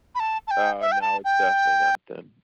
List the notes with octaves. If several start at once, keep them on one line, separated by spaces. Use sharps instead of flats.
B5
A5
A5
G5
E5
G5
A5
G5